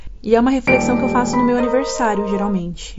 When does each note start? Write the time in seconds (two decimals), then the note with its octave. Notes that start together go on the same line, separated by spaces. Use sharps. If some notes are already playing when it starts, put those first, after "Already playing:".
0.67 D#1 D#3 G#3 G4 D7
1.33 B5
1.58 A#4 C5 D#5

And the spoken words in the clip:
E é uma reflexão que eu faço no meu aniversário, geralmente.